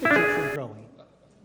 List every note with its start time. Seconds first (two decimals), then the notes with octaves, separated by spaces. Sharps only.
0.05 E4
0.11 D4
0.16 G#4